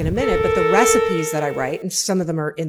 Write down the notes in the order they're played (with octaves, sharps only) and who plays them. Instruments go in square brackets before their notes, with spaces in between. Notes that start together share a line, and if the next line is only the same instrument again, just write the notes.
[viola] A4 A#4